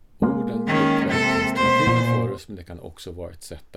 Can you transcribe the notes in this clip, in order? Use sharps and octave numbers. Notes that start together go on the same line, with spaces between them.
G#3 A#3
D#3 C#4
C3 A4
B2 C5
A#2